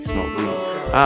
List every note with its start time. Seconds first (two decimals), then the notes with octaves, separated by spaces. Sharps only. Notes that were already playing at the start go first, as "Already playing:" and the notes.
Already playing: D4
0.08 A3
0.35 G3
0.45 F#3 E4 A4 E5
0.74 D3
0.83 C3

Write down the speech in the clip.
he smoke weed. I